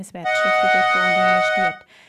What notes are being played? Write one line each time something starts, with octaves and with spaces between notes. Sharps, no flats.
D#5 F#5